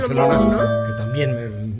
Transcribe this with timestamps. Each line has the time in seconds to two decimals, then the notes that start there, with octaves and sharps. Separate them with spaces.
0.17 G4 B4 E5 F5 G#5
0.29 G1 G#3 A#3 E4 E5 C#6
0.58 A2 D5 G6